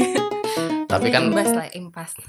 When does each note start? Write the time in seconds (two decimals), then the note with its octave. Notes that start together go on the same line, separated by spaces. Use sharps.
0.01 F#4
0.17 G#4
0.31 G#4
0.44 A4
0.57 E3
0.70 D#4
0.90 G2
1.01 B3
1.18 E3
1.32 E4
1.45 A#3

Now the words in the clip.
tapi Jadi kan imbas lah impas